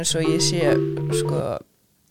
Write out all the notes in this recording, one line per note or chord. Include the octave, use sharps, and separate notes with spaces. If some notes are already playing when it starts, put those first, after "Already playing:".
D3
E4 G4
D3
F4
D3 E4 G4
D3
F4 A4
D3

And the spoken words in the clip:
eins og ég sé, sko,